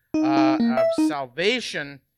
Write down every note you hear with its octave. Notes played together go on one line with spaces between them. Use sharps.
D#4
D#4
A#3
E5
D#4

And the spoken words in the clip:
uh, of salvation,